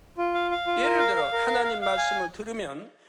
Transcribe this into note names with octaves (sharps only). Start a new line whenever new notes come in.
F4
F5
F5
F4
A#4
F5
F5
A#4
F5
F5
F5
G#5